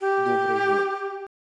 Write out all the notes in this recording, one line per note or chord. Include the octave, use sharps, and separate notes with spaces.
G4